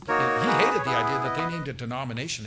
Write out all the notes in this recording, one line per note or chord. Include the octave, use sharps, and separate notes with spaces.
A#3 D#4 F#4 A#4 C#5
C#5
G#4 B4
C#5
B3 E4 G#4 B4
B4 D#5
D#5